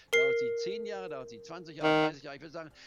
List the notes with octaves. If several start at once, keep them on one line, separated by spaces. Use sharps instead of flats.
A#4 C7
D#3